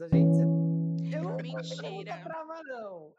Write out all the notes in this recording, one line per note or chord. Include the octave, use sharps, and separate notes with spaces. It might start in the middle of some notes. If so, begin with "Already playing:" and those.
E3 C#4